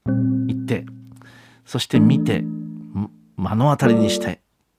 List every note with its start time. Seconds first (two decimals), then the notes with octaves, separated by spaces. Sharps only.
0.06 A#2 G3 C4
1.95 E3 A3 D4
3.83 G3 A#3 F4 A4 D5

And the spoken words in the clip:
行ってそして見て目の当たりにして